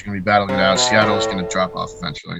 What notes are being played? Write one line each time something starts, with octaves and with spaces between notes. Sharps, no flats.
C3
B2
A2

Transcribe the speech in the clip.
are going to be battling it out. Seattle's going to drop off eventually.